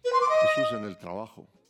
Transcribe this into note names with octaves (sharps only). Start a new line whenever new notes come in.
B4
C6
D6
D#5